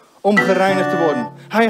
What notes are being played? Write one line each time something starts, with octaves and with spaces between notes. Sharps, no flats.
B3 F#4 A5 E6 F6 G6 B6
C#3 F3 D4 F#4 A5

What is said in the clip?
om gereinigd te worden. Hij